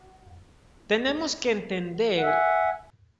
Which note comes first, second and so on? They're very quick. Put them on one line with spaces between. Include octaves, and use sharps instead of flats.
F#5 E5 G#5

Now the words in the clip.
tenemos que entender